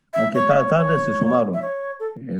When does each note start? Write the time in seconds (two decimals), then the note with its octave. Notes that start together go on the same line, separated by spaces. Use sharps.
0.13 E5
0.34 C#5
0.51 E5
0.56 C#5
0.78 C#5
1.54 E5
1.62 C#5
2.00 A4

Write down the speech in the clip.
aunque tarde se sumaron. Eh,